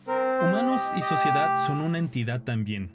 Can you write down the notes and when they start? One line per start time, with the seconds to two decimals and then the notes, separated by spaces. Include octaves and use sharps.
0.07 C4 A#4
0.39 C5
0.54 G4
0.70 D#5
1.01 G4 D#5